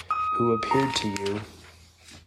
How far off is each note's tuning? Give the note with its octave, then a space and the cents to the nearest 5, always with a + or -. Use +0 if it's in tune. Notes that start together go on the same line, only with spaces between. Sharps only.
D#6 +15
A#5 +0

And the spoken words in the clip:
who appeared to you